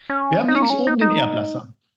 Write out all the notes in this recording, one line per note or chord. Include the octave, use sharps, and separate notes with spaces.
C#4
D#4
C#4
A#3
C#4
D#4
D#4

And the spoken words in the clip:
Wir haben links oben den Erblasser.